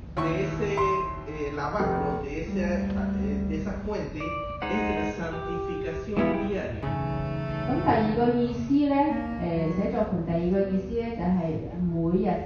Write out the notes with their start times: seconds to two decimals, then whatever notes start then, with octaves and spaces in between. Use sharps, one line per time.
0.17 D#2 E4 C#6
0.77 C6
1.80 F1
2.42 D2 G3
4.20 D5
4.62 G#3 D#4 C5 F#5
5.33 G4
6.17 E3 G#3 B3 E4 F4
6.34 G3 G#3 E4 G5
6.82 C#3 E3 F#3 A3 D#4
9.09 A#3
9.54 F#3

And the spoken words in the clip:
de ese eh, lavacro, de, ese, eh, de esa fuente, es de la santificación diaria. 咁第二个意思咧，诶、写作盘第二个意思咧就系、每日